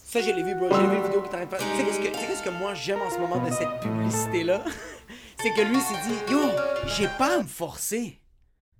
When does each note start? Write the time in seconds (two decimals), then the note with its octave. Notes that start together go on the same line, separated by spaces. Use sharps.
0.15 F#4
0.71 G3 C6 E6
1.59 G3 G#3 D#4
2.14 A4 F5
2.96 A#4
3.12 F4
3.34 B2
3.51 D#5
3.84 A2
4.14 A4
5.39 A4
5.57 F4
5.74 F#4
5.94 G5
6.09 G#3
6.27 F#4
6.42 D5
6.57 C#4
6.76 F4
6.90 G#3
7.03 G5
7.19 D4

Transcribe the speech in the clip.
Ça, je l'ai vu, bro. J'ai vu le vidéo qui est en train de faire. Tu sais, qu'est-ce que, tu sais, qu'est-ce que moi j'aime en ce moment de cette publicité-là? c'est que lui s'est dit Yo, j'ai pas à me forcer.